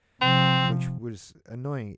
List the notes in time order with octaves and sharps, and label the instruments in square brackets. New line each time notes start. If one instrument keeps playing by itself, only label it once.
[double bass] C3 F3 [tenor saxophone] C4